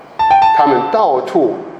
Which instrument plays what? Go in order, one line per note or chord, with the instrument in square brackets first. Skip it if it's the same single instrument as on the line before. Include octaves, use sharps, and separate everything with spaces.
[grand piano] A5
G5
A5